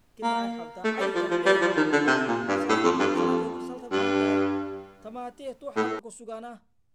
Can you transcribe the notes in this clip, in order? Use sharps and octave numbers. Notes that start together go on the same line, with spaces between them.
A#3
A3
G3
F3
F3
G3
F3
D#3
D3
C3
A#2
G2
A2
F2
G2
F2
G2
A2